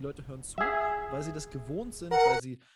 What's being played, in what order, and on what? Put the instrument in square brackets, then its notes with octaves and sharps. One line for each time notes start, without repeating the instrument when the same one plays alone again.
[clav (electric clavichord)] G#4 E5
[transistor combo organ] A#4 [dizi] F#5